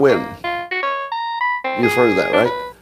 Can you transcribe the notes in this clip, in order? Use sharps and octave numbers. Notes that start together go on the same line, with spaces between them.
A#3
F4
F#4
C#5
A#5
B5
C4
G#4
D4
B4